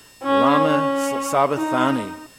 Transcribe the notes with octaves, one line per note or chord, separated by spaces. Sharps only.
C#4
C#4
D#4